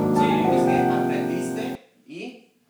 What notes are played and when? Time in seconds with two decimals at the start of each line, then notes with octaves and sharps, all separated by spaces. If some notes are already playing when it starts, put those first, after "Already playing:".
Already playing: G#2 D#3 F#3 A#3 D4
0.16 A5
0.30 G#5
0.45 C3 F3 A#3 D4 F#5
0.67 G5
0.75 F#5